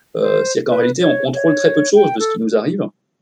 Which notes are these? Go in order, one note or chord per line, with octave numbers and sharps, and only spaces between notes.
C5
B4
C#5
C#5
G5
A4